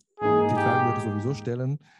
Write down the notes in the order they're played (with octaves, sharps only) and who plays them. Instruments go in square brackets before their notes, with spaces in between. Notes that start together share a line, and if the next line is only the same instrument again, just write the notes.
[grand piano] G#2 E3 A#3 D#4 [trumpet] G#4
[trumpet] G4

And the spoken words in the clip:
die Fragen würde sowieso stellen,